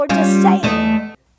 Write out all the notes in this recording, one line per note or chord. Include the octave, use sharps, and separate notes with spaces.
G3 C#4 F4
E2 A3 D#5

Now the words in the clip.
are just saying.